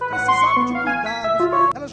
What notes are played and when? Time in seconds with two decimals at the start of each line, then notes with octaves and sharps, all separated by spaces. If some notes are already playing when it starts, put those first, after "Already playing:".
0.01 B4
0.13 F#5
0.28 C6
0.42 C#6
0.57 B3
0.75 F5
0.87 G#5
1.06 B6
1.24 E5
1.40 F4
1.53 C#5